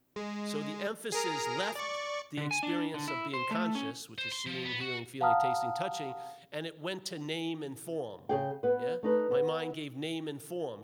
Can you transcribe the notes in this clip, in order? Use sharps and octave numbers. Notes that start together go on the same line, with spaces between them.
G#3
G#4 A#4 A#5
D5 C#6
D3
G#5
D4
D3
E4
C5
A3
C#4
C5
C6
F3
B3
F#4
F5 F#5 A5 A#5 D#6 F6
C#3 G#4 G5
B3 B4
A3 D#4 B4
B3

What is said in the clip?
So the emphasis left the experience of being conscious, which is seeing, hearing, feeling, tasting, touching, and it went to name and form. Yeah? My mind gave name and form.